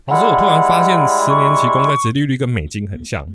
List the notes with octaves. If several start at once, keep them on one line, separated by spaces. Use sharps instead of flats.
G3 G#3 E4 F#5
C#6